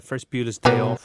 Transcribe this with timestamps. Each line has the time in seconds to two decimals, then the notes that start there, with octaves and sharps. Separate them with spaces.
0.65 B2 G3 A#3 B3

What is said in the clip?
Ferris Bueller's Day Off.